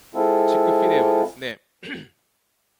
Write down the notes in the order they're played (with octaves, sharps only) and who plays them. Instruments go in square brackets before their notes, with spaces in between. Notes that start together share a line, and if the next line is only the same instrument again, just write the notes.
[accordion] G#3 C4 E4 F4 A4